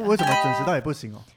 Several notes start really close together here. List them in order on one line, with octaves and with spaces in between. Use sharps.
G4 G#5 D#5 B5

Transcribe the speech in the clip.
为什么准时到也不行哦？